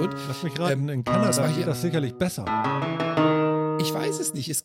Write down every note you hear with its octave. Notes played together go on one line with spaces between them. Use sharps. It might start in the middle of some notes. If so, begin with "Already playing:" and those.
Already playing: C#3
B2
A2
C#3
E3
E3
D#3